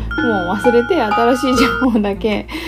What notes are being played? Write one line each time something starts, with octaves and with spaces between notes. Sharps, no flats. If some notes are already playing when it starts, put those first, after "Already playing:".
F6
D#4 F#6
G#5 F#6
G#5 D#6
A#4 F6